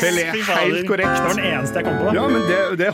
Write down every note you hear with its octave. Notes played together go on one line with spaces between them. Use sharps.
C#7
D2 C4 F4 G4 C5 F#6
A2 C#5
F#2 A#2 E4 F#5
D5 C#6 G6